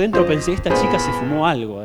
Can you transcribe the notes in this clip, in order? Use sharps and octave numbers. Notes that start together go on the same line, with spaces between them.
F2 F4 C5 D#5
G2 A#2 B3 D4 E4 G#4 C5 B5